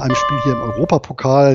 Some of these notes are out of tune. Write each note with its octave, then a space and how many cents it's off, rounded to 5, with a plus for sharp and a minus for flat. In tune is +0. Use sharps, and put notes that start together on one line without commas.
D5 +0 C6 +0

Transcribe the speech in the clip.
einem Spiel hier im Europapokal